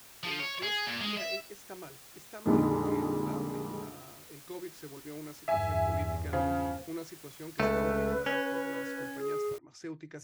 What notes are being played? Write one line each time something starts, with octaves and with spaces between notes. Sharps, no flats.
F3
C#5
G#4
A#2
G#3
E5
F2 A#2 D3 D#3 G3 G#3
E2 G2 E5 G#5
C#3 F3
C#2 A3 B4
C#4
G#4